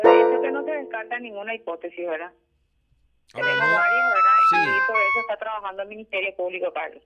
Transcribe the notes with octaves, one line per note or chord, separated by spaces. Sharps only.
F4 A4 B4 C5 D5 A#5
B4
C5
F5
E6
G#5
C5
C#6